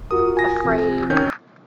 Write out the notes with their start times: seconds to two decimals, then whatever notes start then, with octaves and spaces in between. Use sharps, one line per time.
0.11 F4 F#4 A#4 D#6
0.37 G#5 A#6
0.63 C3 F3
1.10 D#3 C#4 G6